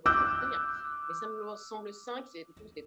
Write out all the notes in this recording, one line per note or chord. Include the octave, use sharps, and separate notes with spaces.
D6 E6 F#6 G6